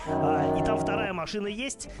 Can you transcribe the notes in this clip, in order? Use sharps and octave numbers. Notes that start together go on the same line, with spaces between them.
F#2 D#3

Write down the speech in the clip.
А, и там вторая машина есть.